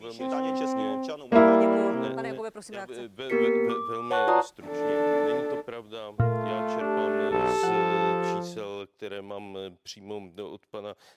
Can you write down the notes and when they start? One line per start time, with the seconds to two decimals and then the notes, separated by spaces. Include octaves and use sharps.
0.21 C4
1.32 G3 A#3 E4
1.93 C3
3.30 A#3 B3 G4 A#4 B6 C#7
3.69 D6
4.10 B4 C#5 F#5 A5 C#6 F#6
4.27 F4 F#4 D5 A5 A#5 D#6
4.65 D4 A4
6.20 A#2 A3 F4
6.80 D4 G4
7.31 B1 A4
7.63 F3 F#5